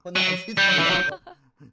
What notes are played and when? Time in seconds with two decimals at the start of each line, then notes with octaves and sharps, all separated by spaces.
0.16 F#3 D#7
0.58 G3 G6
0.68 F#3
0.79 E3
0.90 F#3